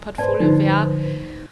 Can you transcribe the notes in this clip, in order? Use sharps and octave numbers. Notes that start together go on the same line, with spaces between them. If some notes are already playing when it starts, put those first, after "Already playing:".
G#2 B4 C5 D5 A5
D3 F3 D#4